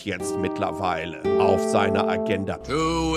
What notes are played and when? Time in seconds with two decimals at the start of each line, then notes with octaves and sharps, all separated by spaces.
0.20 D#4 G4
1.24 A3 G4